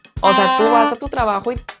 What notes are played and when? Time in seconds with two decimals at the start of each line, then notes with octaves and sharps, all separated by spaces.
0.25 C4
0.60 D4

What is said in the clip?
O sea, tú vas a tu trabajo y